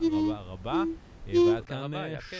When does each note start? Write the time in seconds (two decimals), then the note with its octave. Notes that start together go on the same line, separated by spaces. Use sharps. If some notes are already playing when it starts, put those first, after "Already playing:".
0.01 E4
0.10 D#4
0.71 E4
1.33 F4